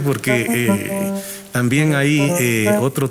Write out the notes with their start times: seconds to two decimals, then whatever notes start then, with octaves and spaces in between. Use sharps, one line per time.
0.28 G#3
0.47 A#3
0.67 G3
0.88 G3
1.77 D#3
1.86 F3
2.19 G3
2.26 F3
2.65 G#3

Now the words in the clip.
porque eh, también hay eh, otro